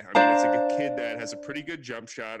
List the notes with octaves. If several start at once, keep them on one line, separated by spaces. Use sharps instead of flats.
D4 C5 F5 A#5